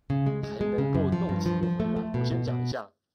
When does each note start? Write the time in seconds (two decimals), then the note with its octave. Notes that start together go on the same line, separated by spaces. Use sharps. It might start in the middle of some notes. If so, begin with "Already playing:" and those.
0.10 C#3
0.26 G#3
0.43 G#3
0.61 G#3
0.78 C#3
0.95 F#2
1.12 F3
1.29 G2
1.46 F3
1.63 F3
1.80 A3
1.96 A3
2.14 B2
2.31 B2
2.48 B2